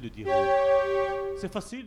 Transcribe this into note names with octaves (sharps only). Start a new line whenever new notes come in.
G4 C#5